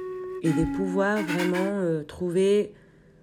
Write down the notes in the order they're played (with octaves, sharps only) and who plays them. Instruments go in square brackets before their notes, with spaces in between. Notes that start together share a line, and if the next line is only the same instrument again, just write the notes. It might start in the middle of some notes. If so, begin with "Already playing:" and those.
Already playing: [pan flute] F#4
C#4
D#4
D4
D#4
E4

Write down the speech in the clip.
et de pouvoir vraiment euh, trouver